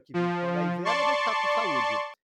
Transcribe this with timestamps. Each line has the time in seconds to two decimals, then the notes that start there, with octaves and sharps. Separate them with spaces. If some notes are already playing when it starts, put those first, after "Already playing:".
0.14 F3
0.85 D5 A5 C6 C#6